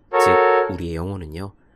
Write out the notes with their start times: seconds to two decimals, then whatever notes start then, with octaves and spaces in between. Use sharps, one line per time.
0.13 F#4 A4 A#4 C#5